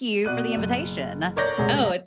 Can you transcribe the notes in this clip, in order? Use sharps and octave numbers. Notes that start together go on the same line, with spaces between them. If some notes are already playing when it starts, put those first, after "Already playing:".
B2 D5 F#6 D#7
F#1
A#4 C#5 D5 G6 A#6
D2 G#2 C3 G#4 C#5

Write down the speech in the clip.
you for the invitation. Oh, it's